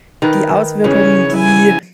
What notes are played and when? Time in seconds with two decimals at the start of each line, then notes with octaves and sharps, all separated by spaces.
0.22 D#3 A#4 B4
0.84 C#3 E3 C#4 C#5
1.33 E4 G#5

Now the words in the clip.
die Auswirkungen, die